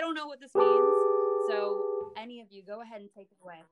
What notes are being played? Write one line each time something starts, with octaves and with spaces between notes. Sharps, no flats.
G4 G#4 B4 A5 D6